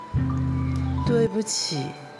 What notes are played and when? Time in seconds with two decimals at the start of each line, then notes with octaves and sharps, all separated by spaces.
0.14 E2 C3 E3 C4
1.06 D3 G3 D4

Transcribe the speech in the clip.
对不起。